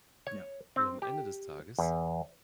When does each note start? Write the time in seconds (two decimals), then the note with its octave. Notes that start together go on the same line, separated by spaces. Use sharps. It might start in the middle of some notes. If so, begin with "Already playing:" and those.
0.27 C#5
0.76 C4
1.02 G4
1.79 E2